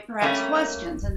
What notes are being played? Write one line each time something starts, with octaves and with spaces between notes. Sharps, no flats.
G3 A3 A#3 C#4